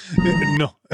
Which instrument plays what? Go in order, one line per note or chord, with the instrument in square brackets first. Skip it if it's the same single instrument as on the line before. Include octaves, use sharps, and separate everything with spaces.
[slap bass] F3 G#3 [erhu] A#5
[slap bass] D#3 G3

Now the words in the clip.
eh, no.